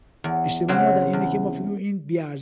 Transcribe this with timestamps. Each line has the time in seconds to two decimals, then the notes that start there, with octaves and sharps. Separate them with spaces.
0.24 E2
0.68 C#3 F#3 C4
1.13 E2